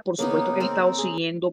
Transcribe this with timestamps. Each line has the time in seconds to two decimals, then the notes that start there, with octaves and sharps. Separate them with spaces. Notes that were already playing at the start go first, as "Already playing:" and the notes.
0.19 C#3 A#3 B3 D#4
0.60 C4 A#4
0.98 G#4